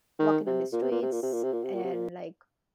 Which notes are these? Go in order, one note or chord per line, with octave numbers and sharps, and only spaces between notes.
D#3
C3
A#2
C3
A#2
C3
A#2
C3
A#2
C3
A#2
C3
A#2
C3
A#2